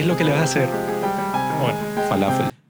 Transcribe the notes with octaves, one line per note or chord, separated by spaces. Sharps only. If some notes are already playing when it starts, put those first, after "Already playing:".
Already playing: G#3
C3 G#4
B4
F3
G#4
C3 G4
F3
G#3 G4
G#3 G#4
G3 G5
G3
C3 G#5
D#3
G#3
G#3
G#3 G5
G#3
C3 G5